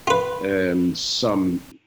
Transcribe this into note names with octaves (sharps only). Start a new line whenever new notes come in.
F4 B4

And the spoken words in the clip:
øh, som